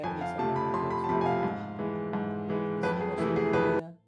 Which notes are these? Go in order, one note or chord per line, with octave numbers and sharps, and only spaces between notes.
F2 G#5
F5
C3 F3 A3 A5
B5
F2 C6
B5
A5
C3 F3 A3 B5
G#5
F5
G#2
E3 G#3
G#2
E3 G#3
F2 B4
G#4
C3 E3 A3 E4
G#4
F2 B4